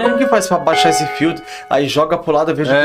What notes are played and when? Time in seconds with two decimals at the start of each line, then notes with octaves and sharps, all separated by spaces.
0.03 C#5 F#6
0.72 G#4 F#5 C7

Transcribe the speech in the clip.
como que faz pra baixar esse filtro? Aí joga pro lado, eu vejo É.